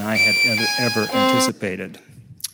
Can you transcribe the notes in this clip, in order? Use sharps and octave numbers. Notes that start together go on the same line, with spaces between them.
D7
G#5
C4